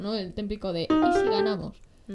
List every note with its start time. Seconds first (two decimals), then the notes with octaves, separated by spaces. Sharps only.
0.90 D#4
1.02 F4
1.15 G4
1.27 A4
1.39 G4